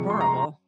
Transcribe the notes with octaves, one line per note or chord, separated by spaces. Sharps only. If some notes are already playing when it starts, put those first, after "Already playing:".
Already playing: C3 F3 G#3 C#6
C6
A#5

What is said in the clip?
horrible.